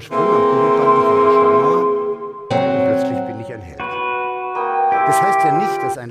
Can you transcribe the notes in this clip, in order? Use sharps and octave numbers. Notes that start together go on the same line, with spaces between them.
E3 A#3 C4 G#4 C6
F#3 C4
F#4 B4
A#3 G5 D#6
E4 G4 E5 C6
F4 C5